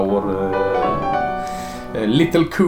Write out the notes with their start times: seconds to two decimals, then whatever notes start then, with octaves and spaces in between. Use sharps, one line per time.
0.09 F#2
0.23 D3
0.38 G3
0.53 F#2 B4 D5
0.67 F#2
0.74 F#5
0.82 D3 C#5 E5
0.97 G3 G5
1.13 B2 D5 F#5
1.28 F#3
1.43 F#3
1.58 B2
1.73 B2
1.89 F#3
2.03 F#3
2.18 B2